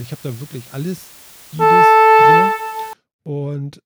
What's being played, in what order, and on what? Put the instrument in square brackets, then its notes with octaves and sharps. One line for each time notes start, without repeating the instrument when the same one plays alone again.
[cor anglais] A4